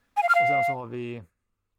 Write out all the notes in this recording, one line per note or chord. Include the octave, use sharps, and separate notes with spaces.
G#5
F5
F6
F5